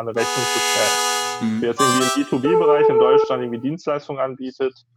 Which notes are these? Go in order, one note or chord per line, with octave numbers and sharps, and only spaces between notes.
B3 G#4
C5 D5 G5
G4 E5
A4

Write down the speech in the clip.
eine Rechnung zu stellen. Mhm. Wer jetzt irgendwie im B2B-Bereich in Deutschland irgendwie Dienstleistungen anbietet,